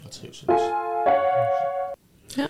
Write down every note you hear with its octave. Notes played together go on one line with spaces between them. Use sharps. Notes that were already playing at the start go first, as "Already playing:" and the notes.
F4 A4 G#5
C#5 F5 F#5